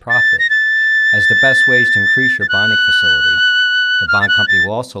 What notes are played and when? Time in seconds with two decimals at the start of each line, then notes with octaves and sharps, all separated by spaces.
0.10 A6
0.39 A#6
0.50 A6
2.41 A6
2.49 F#6
4.08 F6
4.21 A6
4.28 F#6
4.48 A6